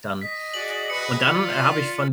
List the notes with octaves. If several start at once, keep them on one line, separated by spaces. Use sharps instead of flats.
D#5 B6
F#4 G#4 D5 F#7
F#4 G#4 B4 C#7
F4 D5